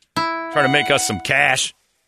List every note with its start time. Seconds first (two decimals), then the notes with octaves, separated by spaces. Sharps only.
0.16 E4
0.56 F#5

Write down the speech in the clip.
Trying to make us some cash